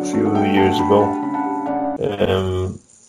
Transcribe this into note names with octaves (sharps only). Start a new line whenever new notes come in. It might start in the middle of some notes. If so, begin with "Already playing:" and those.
Already playing: D3 F#3 D5 F#5
A3
F#5
A3 E5 G5
D3 F#5 A5
D3 G5 B5
G3 F#5 A5
C#3 B5
F#5 A5
G3
C#3 D5 F#5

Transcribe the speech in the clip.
a few years ago, um,